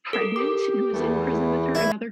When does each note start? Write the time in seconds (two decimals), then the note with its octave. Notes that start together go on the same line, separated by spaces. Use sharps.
0.13 A4 A#4
0.36 G4 D6
0.93 E2 A3
1.33 E4
1.75 A#3 E4